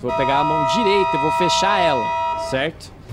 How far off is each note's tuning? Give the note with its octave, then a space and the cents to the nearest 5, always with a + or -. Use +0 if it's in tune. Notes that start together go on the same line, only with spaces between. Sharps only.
E5 +0 A#5 +40 D#6 +0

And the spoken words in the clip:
Vou pegar a mão direita e vou fechar ela, certo?